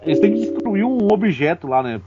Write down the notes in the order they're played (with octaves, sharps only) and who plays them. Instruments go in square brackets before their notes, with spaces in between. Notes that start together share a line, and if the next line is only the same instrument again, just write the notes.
[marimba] C4 D4 E4 G4 A4 C#5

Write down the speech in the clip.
Eles têm que destruir um objeto lá, né?